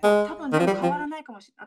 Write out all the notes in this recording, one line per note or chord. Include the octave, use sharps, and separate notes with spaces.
G#3
D#3
F3
G3
F3